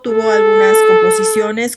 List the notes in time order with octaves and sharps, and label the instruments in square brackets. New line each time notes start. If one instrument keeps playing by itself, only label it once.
[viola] A4